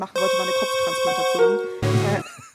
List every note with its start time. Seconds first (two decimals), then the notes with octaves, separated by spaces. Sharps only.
0.16 C5 C#6
1.07 F#5
1.38 F#4 A#4 A#5
1.82 A2 D3 F#4 C#5